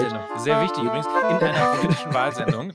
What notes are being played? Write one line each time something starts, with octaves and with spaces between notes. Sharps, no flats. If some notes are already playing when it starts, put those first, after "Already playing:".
Already playing: G#4
A3
D4 F4
A3 A4
D4 F4
A3
D4 F4
C5
A3 B4
D4 F4 C5
B3 D5
D4 F4
B3
D4 F4
B3